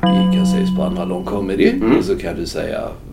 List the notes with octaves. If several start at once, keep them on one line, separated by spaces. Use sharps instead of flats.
F#3 F#7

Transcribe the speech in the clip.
Vi kan ses på andra lång comedy. Mm. Och så kan du säga